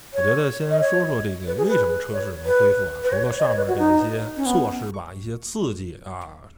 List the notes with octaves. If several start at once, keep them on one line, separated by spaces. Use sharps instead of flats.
C#5
D#5
C#5
B4
G#4
B4
C#5
B4
B4
C#5
D#5
C#5
B4
F#4
D#4
C#4
B3